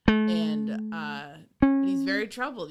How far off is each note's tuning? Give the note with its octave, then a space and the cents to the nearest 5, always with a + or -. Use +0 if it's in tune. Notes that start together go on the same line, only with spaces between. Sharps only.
A3 -35
C#4 -25